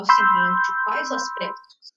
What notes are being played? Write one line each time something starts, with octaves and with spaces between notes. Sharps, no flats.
B5 C6 E6 G6